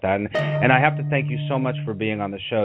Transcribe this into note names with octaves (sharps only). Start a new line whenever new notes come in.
D3 D#5